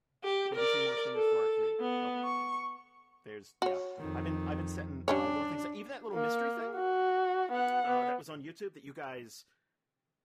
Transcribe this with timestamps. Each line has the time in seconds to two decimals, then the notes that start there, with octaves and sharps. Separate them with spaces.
0.24 G4
0.55 A#4 D5
1.16 A4
1.80 B3
2.24 C#6
3.62 F#4 C#5
3.98 F2 D#3
5.08 G3 C#4 D4 C#5
6.15 A#3
6.76 F#4
7.52 B3 F#5
7.86 B3